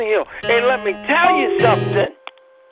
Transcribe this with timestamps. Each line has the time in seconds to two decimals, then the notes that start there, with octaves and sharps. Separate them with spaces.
0.43 G#3
1.24 F4 G4 G#4 F#5 C#6
1.59 E2 G#2 B2 A#6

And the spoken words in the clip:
Hill. And let me tell you something.